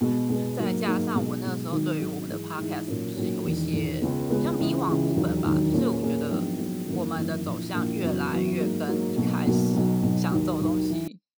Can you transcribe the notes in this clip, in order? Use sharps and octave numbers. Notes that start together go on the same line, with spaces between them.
B2 G#3 B3
B2 G#3 B3
G#2 F#3 A#3
G#2 F#3 A#3
B1 B2 G#3
B1 B2 G#3
G#1 G#2 D#3 F#3
G#1 G#2 D#3 F#3
G#2 E3 G#3
G#2 E3 G#3
B1 A#2 A#3 C#4 F#4
B1 A#2 A#3 C#4 F#4
E1 E2 D#3
E1 E2 D#3
C#2 C#3 G#3 B3
C#2 C#3 G#3 B3
C#2 C#3 E3
C#2 C#3 E3
E1 D#2 D#3 F#3
E1 D#2 D#3 F#3
A#2 A#3 C#4 G#4
A#2 A#3 C#4 G#4
A#1 G#2 F#3 B3
A#1 G#2 F#3 B3
G#1 F#2 E3 A#3
G#1 F#2 E3 A#3
A#1 A#2 A#3 E4
A#1 A#2 A#3 E4
F#1 F#2 E3 B3 F#4
F#1 F#2 E3 B3 F#4
G#2 F#3 A#3
G#2 F#3 A#3
B1 B2 F#3 A#3
B1 B2 F#3 A#3
B1 B2 F#3
B1 B2 F#3
D#2 D#3 F#3
D#2 D#3 F#3
E3